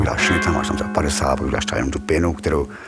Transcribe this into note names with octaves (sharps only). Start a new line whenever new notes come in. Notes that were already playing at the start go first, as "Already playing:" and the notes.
G#2 E4 F#4 C5